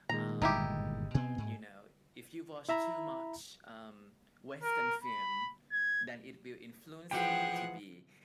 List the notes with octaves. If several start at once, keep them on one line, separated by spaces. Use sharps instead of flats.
A#2 D#3 G#3 A#5
G1 G#2 D#4 E4 G4
B2 B3 C4 G#5
G#2
E4 E5 A#5 B5
A#4
B5
G#6
E3 F3 G#4 F#5 G5